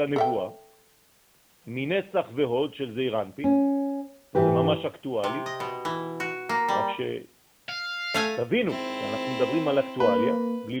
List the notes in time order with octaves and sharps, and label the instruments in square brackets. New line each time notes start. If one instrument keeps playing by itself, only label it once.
[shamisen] A4 E5 G5
[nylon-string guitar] C#4
G#2 E3 G4 B4
[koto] C3
D#5
B2
E3
F#4
A#3
G3
[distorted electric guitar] F5
[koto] A3 F5 G#5
[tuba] G#1 [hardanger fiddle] C4 E4
[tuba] A#3 [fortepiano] B4